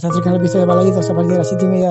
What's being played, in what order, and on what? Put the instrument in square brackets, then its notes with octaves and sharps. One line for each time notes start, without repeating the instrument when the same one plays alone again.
[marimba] A#2 [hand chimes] C5
[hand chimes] E4
C5
G#4
[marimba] A#2 [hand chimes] D#5
[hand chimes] G#4
E4
G#4
[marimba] B2 [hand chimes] C5
[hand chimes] D#5
G#4